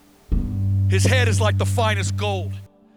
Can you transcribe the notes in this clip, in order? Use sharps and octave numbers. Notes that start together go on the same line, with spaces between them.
G2 B3